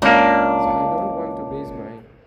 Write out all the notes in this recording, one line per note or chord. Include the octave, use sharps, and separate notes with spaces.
C#2 A#3 D4